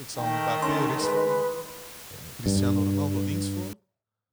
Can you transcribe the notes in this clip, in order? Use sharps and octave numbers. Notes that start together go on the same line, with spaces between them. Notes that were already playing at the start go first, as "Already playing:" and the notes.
D#3 A3 A#4 G5
C#4 C6
G#3 B4
G2